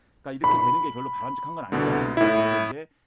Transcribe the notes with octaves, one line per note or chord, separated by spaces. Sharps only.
B5
C2 B2 D3
A2 E4